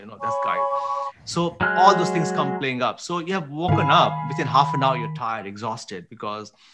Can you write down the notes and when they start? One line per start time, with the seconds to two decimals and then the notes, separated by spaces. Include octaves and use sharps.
0.21 C#5 G#5 B5 C#6
1.61 F#3 G#3 F6 F#6
3.68 G#2 D3 D#3 E4 F5 G#5 B5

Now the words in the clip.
You know, that guy. So all those things come playing up. So you have woken up within half an hour, you're tired, exhausted because